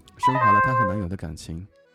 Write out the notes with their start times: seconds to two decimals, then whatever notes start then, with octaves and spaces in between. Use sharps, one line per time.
0.23 B5
0.29 A5
0.35 D#5
0.41 C5